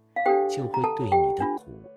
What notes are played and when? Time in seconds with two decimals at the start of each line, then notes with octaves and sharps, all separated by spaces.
0.16 F5
0.26 D4 G4 A4 C5 G5
0.74 A#5
0.83 A4 A5
1.12 G4 G5
1.40 D4 F4